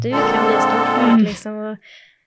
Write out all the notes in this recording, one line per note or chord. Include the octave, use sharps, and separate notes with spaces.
A#2 D3 G#3 C4 A4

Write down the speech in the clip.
du kan bli stort folk Mm. liksom. Och,